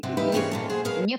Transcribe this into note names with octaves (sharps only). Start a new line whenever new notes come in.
C3 F#3 C4
E3 A#3 D#4 E4 G4 B4
E3 A#3 C4 C#4 G#4 C#5
A#2 G#3 A4
F#3 G#4 C5
G#4 A#4 B4 F5